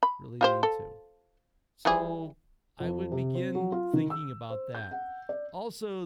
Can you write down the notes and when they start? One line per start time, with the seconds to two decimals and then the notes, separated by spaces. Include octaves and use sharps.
0.03 B5
0.41 F4 G4 C5
0.63 A4
1.85 E3 G3 G#4
2.80 F2
3.12 C3
3.35 C4
3.55 F#3
3.72 F4
3.93 D#3
4.10 E6
4.50 C5
4.75 G6
4.91 F#5
5.29 D5